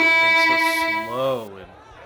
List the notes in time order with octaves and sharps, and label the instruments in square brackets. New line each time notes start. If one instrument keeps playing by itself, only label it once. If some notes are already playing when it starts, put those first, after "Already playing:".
Already playing: [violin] E4